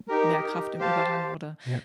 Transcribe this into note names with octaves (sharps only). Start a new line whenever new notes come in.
D#4 G4 A#4
G4 C5 F5 A5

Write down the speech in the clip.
mehr Kraft im Überhang oder ja.